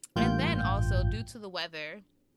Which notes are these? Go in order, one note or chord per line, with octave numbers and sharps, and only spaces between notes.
A1 G2 A#2 F4 G5 G6